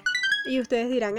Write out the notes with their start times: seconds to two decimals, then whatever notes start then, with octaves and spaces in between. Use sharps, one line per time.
0.06 F#6
0.15 B6
0.23 G6
0.32 G#6